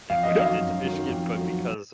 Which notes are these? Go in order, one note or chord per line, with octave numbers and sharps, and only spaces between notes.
F2 F5
D#5
D#3 F#3 F5
F#2
D#3 F#3
F2
D#3 F#3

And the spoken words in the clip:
did what no. he did to Michigan, but because